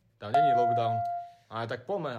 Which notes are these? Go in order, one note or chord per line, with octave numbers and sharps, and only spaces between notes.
F5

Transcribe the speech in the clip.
Tam není lockdown. A ja, tak poďme.